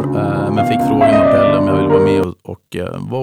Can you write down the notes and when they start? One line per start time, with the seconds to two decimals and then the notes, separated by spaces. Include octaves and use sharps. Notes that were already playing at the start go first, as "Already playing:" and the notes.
Already playing: D2 C#3
0.14 E3
0.35 D2
0.57 B2 F5
0.79 C#2
1.01 C#2 E5
1.12 D#5
1.23 B2 D5
1.34 D5
1.46 D3
1.68 D#2
1.90 D#2 A#4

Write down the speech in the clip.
Uh, men fick frågan av Pelle om jag ville vara med och, och uh, vara